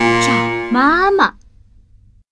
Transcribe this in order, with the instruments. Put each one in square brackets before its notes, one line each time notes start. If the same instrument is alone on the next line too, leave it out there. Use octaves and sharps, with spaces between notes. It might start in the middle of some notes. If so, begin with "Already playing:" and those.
Already playing: [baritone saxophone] A#2